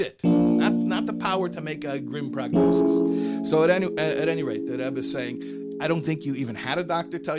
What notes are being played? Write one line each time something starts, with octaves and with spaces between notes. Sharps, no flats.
F3 A#3 D4
F3 A3 C#4 E4 G#4